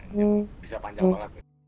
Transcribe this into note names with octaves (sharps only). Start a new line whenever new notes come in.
G#3
F#3